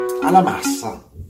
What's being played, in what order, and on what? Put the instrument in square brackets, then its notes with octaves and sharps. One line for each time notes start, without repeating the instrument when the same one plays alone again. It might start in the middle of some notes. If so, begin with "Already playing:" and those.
Already playing: [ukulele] F#4 B4
[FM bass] C#4
C#4